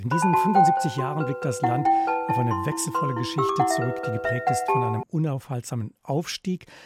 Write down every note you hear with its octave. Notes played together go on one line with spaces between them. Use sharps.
C5 B5
A5
F#4 A5
C5 G5
C5
F#4
B4
B4
E4 F#5
E4 G5
B4 A5
E4 A5
E4 C6
E4
B4 C6
E4
G4 E6
D6
E4 F#5
E5
B4
B4
B4 E5
B4 F#5
G4 A5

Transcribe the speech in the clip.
In diesen 75 Jahren blickt das Land auf eine wechselvolle Geschichte zurück, die geprägt ist von einem unaufhaltsamen Aufstieg,